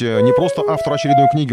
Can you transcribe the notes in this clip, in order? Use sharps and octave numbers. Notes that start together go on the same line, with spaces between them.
B4
C#5
G#4
E5
F5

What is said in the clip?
э, не просто автор очередной книги,